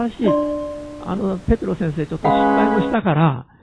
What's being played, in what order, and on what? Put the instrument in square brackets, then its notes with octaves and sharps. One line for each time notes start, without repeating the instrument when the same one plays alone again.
[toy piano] D4 D5 C6
[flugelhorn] G#3 [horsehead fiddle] C#4 B4 [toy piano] F5 F#5 B5